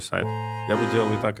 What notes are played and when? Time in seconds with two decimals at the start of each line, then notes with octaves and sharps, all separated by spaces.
0.22 A2 C5 G#5 A#5
0.73 A#2 F3 C4 G4 B4 D#5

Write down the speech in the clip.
сайт. Я бы делал и так,